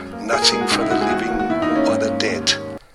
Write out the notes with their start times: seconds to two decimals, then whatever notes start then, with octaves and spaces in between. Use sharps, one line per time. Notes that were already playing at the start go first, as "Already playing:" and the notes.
Already playing: F#2 G#3
0.13 A#3
0.32 A#2 G#4
0.42 A#4
0.52 G#3 G#4
0.61 F#4
0.71 C#2 D#4
0.80 E4
0.91 G#3 F#4
1.01 G#4
1.10 E2 F#4
1.30 A#3
1.39 F#4
1.49 E2 E4
1.62 D#4
1.70 A#3
1.75 C#4
1.88 G#2
2.08 A#3
2.28 D#2
2.47 D#2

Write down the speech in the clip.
nothing for the living or the dead.